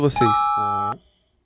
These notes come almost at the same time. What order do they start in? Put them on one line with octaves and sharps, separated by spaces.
G#5 E6 D6